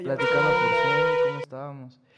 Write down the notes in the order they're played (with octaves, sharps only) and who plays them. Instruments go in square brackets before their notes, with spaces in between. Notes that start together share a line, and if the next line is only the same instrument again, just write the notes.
[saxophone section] A#4 [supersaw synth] B4